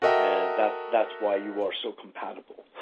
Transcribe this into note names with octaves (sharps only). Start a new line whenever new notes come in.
F#4 A4 A#4 D#5 E5 G5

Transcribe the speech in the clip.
and that's that's why you are so compatible